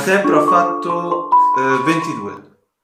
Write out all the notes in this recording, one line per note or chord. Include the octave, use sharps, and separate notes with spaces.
D4 F4 A4 C#6
D6
C#6
C6
C6
B5
C6
C#6
C#6
C6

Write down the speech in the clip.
tempra ho fatto eh, 22.